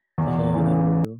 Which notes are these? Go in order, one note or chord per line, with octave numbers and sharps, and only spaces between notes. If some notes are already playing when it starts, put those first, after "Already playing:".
E2
C#3 E3